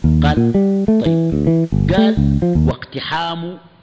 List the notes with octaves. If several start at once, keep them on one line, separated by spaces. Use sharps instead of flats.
D#2
A#2
G3
A3
E3
D2
E3
G1
A3
C#2
F3
D#2